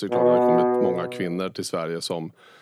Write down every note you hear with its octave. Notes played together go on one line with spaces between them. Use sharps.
B2